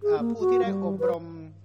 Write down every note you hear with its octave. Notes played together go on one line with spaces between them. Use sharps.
G#4
A#3
F#4
G3
B4